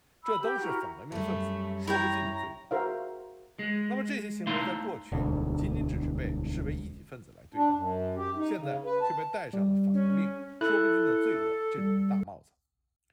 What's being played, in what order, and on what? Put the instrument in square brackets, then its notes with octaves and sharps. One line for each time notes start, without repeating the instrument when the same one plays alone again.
[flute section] B5 E6
G4 G6
E4 F#4 A#4 A#5
[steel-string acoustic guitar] F#2 G3 [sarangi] A3
[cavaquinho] E4 C#5 G5 [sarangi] A#5
[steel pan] F#4 G#4 A#4 C5 E5 F5
[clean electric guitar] G#3
A3 D#4 E4 F5 C6
[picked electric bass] E1 D2
[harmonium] D4
F#2
G4
D#4
C#3
B4
A5
[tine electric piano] G3
[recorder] C#4
[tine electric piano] E4 F#6 [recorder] A4
[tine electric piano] G3